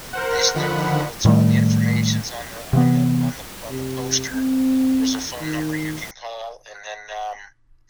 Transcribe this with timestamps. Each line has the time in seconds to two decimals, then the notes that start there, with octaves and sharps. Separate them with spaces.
0.13 A#4 C5 F#5
0.55 D3 D#3 F3 F#5 B5
1.25 A2 D#3 G3 A3
2.73 C3 E3 B3
3.70 C3
4.32 C4
5.40 D#3